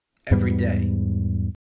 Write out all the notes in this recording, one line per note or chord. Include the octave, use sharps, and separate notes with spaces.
E2 G#2 G3 B3